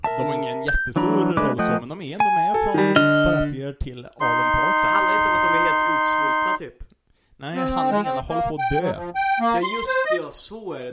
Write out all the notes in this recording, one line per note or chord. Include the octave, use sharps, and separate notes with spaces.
A#4 E5 A5
G6
E3 F#3 D4 A#5 B5
G#3 A3 D4 B4 D6
F3 A3 D#5 F#5 G5
G#5
A4
D#3 G3
D3 D#5 F6
D#4 C6
C4
G#3
C4
A#3
G5
F#3
F3
G5
A#3
C6
C5
D#5